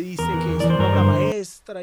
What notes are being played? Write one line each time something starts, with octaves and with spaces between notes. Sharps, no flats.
E2 A#4
E3
E2
E3 D5
C5
G2 A#4
D3 C5